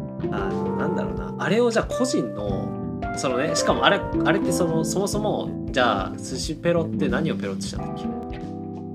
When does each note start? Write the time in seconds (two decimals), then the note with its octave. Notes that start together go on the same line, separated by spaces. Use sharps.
0.23 D3 G3 A#3 F4
0.38 G4
0.52 A4
0.66 A#4
0.79 A4
1.91 D5
2.47 A#2 G3 A#3
3.02 F5
3.30 E5
3.48 D5
3.59 C5
3.77 A#4
4.14 E4
4.42 C4
4.70 E3 A3
5.81 C4
6.93 E3 G3 A#3
8.04 A#3